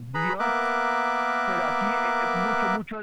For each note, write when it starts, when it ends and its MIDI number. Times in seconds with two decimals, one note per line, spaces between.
0.14 0.33 68
0.14 0.33 71
0.14 0.33 82
0.14 0.33 83
0.40 2.76 58
0.40 2.76 59
0.40 2.76 70
0.40 2.76 76
0.40 2.76 86
0.40 2.76 90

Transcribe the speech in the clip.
Dios. Pero aquí eh, eh, mucho, mucho